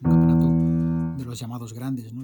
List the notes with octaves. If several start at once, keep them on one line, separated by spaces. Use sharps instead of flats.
E2